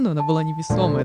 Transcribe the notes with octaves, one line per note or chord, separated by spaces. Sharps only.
A5
D#1 A#2 D3 F3 G#3 A#3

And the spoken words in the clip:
но она была невесомая.